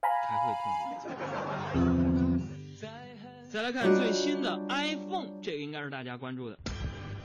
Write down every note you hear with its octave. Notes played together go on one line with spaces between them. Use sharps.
F5 G#5 A#5 B5
E2 C3 F3
F#3 G3 D4 F4 F#4 D#5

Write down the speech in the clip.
开会通知。再来看最新的 iPhone，这个应该是大家关注的。